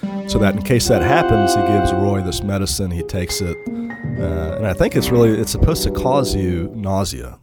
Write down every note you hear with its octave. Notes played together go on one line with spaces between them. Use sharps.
G3
C4 E4 F4 G4 C5 F#5
G#4
C7
A#3
A#6
E1
G2
C#5
C2
G2 B2 E3 F#3